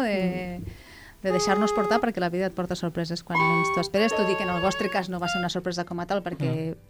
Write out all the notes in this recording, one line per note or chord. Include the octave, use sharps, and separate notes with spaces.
G#4
G4 B5 C#6
C#5
A4 D#5
F5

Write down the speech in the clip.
De, de deixar-nos portar perquè la vida et porta sorpreses quan menys t'ho esperes, tot i que en el vostre cas no va ser una sorpresa com a tal perquè mm.